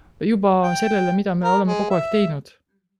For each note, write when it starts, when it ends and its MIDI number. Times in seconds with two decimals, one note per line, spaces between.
0.63 1.17 79
1.44 1.58 70
1.67 1.89 56
1.90 2.29 76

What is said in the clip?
juba sellele, mida me oleme kogu aeg teinud,